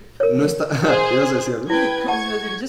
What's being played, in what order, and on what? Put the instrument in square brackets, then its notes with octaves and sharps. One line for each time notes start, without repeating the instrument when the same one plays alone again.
[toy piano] A#4 C#5
[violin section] G#4 C5
[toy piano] E4 [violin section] B4 G5 G#6
[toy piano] F#5 A5 [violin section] C#6 G#6